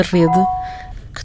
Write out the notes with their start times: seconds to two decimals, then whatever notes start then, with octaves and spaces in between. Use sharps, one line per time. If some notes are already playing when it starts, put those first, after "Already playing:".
0.13 A#5
0.20 B5
0.27 F#5
0.34 C#6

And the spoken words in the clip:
rede que